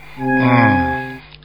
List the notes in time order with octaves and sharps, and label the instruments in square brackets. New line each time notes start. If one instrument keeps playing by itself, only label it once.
[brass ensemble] C3 G#5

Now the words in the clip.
嗯，